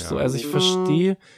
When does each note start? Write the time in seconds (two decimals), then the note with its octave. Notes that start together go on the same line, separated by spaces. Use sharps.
0.24 E2
0.34 A#2
0.43 D3
0.53 F#3